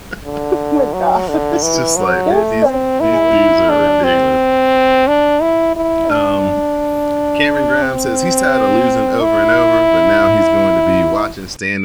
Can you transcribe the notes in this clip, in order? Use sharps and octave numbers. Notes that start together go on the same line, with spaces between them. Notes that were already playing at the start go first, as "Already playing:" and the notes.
D3
F#3
D3
E3
F#3
A3
C4
E4
D4
C4
D4
E4
E4
D4
C4
E4